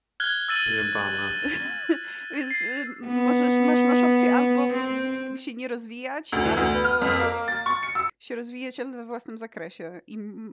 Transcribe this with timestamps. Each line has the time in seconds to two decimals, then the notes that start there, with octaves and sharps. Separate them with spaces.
0.20 F6 F#6 G#6 G7
0.48 E6 A6 D#7 F#7 G7
2.48 A6 C7
3.07 B3
4.73 C4
6.32 D2
6.45 E3
6.57 D2
6.84 F6
7.01 F2
7.20 A#3
7.48 A6
7.66 C#6
7.83 C#7
7.95 E6